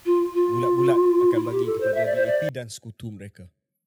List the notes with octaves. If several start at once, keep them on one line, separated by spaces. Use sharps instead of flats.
F4
F4
E4
F4
G4
A4
C5
E5
D5
C5
D5